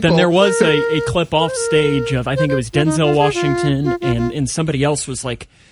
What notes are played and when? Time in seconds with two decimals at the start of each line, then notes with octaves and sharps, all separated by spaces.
0.40 A#4
1.39 A#4
1.48 C5
1.57 A#4
2.36 C5
2.48 C5
2.73 F4
2.85 D#4
3.02 F4
3.18 G#4
3.34 F4
3.84 F4
4.01 F4
4.17 F4